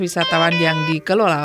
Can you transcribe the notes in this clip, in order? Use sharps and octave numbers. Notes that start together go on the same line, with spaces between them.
C5
B4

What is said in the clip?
wisatawan yang dikelola